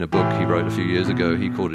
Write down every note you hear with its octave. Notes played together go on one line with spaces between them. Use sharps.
A2 E3 G4
B2